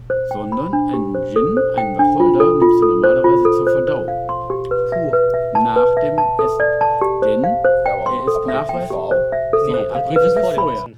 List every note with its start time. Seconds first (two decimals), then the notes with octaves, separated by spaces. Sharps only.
0.10 C5
0.31 G5
0.52 B5
0.73 D4
0.94 G4
1.15 C5
1.36 A4
1.57 C5
1.78 G5
1.99 D4
2.20 F4
2.40 A4
2.62 F4
2.82 A4
3.04 C5
3.24 F4
3.45 A4
3.67 C5
3.88 C5
4.08 F5
4.29 C6
4.50 G4
4.71 B4
4.92 E5
5.13 B4
5.34 E5
5.55 A5
5.76 B4
5.97 E5
6.18 A5
6.39 A4
6.60 D5
6.81 A5
7.01 G4
7.22 C5
7.44 F5
7.64 C5
7.86 G5
8.06 C6
8.27 A4
8.48 E5
8.69 G5
8.90 G4
9.11 C5
9.32 E5
9.53 A4
9.74 C5
9.95 F5
10.16 B4
10.37 E5
10.58 B5